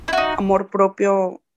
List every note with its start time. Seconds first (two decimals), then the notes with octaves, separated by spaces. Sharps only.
0.08 E4
0.13 F#4
0.17 D#4